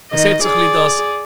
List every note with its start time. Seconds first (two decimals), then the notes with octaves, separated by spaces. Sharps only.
0.10 D#3 D#5
0.42 G#4 D5